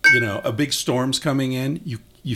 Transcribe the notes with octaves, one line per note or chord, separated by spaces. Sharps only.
G6 C#7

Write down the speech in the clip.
you know a big storm's coming in. You you